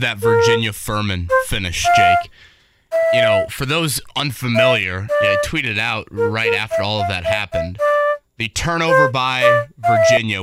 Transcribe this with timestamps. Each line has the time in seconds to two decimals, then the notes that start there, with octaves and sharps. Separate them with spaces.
0.22 A#4
1.30 C5
1.85 F5
2.92 E5
4.55 E5
5.09 D5
6.17 A#4
6.44 A#4
6.71 E5
6.99 F5
7.25 E5
7.53 E5
7.79 D5
8.88 C5
9.42 D5
9.84 F5
9.96 E5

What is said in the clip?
that Virginia Furman finish, Jake. You know, for those unfamiliar, yeah, I tweeted out right after all of that happened. The turnover by Virginia,